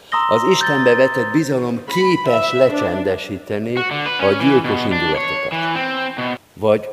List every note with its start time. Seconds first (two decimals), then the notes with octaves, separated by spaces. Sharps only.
0.12 A#5 C6 D#6 E6 A#6 G7
0.61 G6 A6 G7
1.89 B5
2.29 E5
2.73 D4
3.77 F#4
3.91 D3
4.06 B4
4.19 C#4
4.40 E3
4.64 B2
4.92 D4
5.17 C#5
5.52 E3
5.75 C4
6.18 B2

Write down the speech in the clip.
Az Istenbe vetett bizalom képes lecsendesíteni a gyilkos indulatokat. Vagy